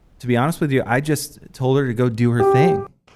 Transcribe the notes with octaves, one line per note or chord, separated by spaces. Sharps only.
G4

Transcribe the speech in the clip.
to be honest with you, I just told her to go do her thing,